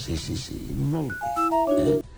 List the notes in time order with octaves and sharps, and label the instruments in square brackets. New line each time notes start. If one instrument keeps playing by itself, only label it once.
[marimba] F#6
F5 G#5
[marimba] E4 [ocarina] E6
[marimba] E5 [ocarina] A#5
[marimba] D4 D#4 F#4 [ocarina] C#5
[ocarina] A#4